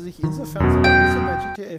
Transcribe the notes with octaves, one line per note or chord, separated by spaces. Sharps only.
D#3
E1 F#2 B2
G5